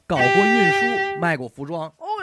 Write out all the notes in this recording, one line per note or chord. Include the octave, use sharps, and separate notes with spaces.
G4